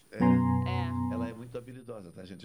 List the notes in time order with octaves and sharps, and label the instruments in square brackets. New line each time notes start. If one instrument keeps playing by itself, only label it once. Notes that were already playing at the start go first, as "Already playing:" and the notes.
[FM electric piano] F#2 B2 B3 G#5 A#5 C6